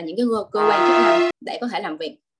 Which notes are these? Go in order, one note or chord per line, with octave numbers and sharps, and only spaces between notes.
D#3 F4 E5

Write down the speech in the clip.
những cái cơ quan chức năng để có thể làm việc